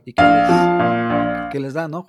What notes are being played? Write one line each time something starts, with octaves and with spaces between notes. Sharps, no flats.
A#1 F5
F3
A#2
A#1